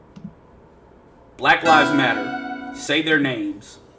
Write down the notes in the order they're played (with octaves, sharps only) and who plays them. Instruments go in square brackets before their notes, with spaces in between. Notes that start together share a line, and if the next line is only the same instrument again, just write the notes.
[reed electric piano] B3 C#4 [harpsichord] E4 E5 [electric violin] F#5 [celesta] F6 G6 E7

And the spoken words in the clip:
Black Lives Matter, say their names,